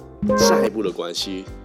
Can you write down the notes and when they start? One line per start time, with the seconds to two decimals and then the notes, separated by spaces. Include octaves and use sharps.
0.23 G#3
0.29 C5
0.40 G#3 A#4 C#5